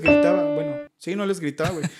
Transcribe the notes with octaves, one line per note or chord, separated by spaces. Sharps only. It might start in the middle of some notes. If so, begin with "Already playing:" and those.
D4 E7